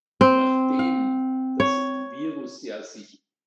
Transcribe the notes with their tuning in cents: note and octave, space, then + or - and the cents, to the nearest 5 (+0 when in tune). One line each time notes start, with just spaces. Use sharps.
C4 -5
F5 +35
C#5 +5